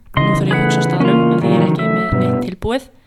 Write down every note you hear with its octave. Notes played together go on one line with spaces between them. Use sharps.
C#3 E3 D#5 C6
A3 G#4 B4 F#5
A#3 C#4 F4
A#2 D#3 F#3
A3 E5
G2 B2 B3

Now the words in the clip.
nú þarf ég að hugsa á staðnum af því ég er ekki með neitt tilbúið.